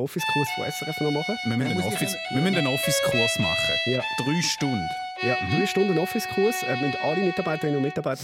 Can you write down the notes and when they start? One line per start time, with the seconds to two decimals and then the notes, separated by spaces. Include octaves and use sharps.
0.19 A5
0.48 F#5
1.66 F#5
1.95 E5
2.25 F#5
2.53 E5
2.83 C#5
3.13 E5
3.41 E5
4.01 A5
4.60 F#5
5.18 F#4
5.48 F#4
5.78 F#4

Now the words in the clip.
Office-Kurs von SRF noch machen. Wir müssen Ja, ich Office- einen- wir müssen einen Office-Kurs machen. Ja. Drei Stunden. Ja, drei Stunden Office-Kurs äh, müssen alle Mitarbeiterinnen und Mitarbeiter